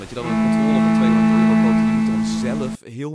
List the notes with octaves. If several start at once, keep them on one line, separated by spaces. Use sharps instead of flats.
E3 A3